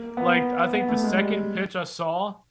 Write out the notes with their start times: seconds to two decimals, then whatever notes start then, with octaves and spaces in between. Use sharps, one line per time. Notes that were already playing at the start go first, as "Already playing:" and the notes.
Already playing: A#3
0.17 B3
0.74 B3
0.89 A3
1.03 G#3
1.17 G3